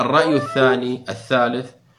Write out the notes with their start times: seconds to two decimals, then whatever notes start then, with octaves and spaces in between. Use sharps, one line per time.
0.18 B4
0.27 C5
0.32 D5
0.46 E5
0.61 G4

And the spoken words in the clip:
الرأي الثاني الثالث